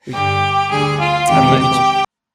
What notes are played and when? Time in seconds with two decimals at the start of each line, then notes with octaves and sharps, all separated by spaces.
0.12 G2 D3 G3 G4 G5
0.70 D2 D3 G3 G#4 G#5
0.99 F4 F5
1.28 F2 C3 D#3 G#3 G4 G5
1.57 G4 G5